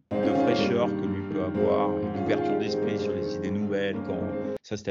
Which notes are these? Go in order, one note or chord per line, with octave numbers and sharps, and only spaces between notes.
G#2 C4 D#4
C#4 F4
D#3 C#4 F4
A#3 C#4
G2 G3 A#3
D#3
G2
D#3
G#2 G#3 C4
D#3
G#2
C#4 F4
D#3 F4 G#4
F4 G#4
G#2 D#4 G4
G#3 C4
D#3
G3 A#3
G2 G#3 C4
D#3
G2
D#3
G2 A#3 C#4
G#3 C4
D#3 A#3 C#4
G#3 C4
G#3 C4